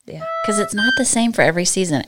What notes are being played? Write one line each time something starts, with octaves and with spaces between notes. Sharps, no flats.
E5
G6